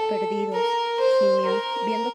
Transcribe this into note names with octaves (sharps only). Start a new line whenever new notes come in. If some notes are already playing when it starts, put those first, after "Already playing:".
Already playing: A4
A#4
C5
A#4